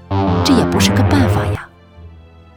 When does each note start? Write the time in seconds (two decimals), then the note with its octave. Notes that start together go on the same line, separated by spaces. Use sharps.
0.11 G2
0.27 F2
0.74 G2
0.89 G#2
1.05 F2
1.29 G#2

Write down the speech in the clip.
这也不是个办法呀。